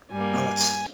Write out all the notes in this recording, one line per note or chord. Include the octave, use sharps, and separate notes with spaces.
G2 G3 A#3 G#5